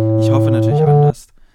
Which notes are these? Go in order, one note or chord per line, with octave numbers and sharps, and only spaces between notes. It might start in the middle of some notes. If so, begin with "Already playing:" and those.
Already playing: A2
D3
D#3
D3